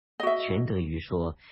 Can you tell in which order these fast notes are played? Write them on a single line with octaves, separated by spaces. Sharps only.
D#5 F#4 E5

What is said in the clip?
全德于说，